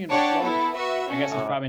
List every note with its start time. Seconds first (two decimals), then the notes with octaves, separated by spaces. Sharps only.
0.10 D4 G4 C#5 F#5 A5
0.42 B3 E4 A4
0.76 F#4 B4 E5
1.07 C#4 F#4 A4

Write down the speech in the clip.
in Florida? I guess there's uh, probably